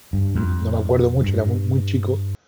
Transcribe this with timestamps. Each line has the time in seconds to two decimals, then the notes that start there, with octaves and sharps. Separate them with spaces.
0.13 G2
0.35 F2
1.24 G2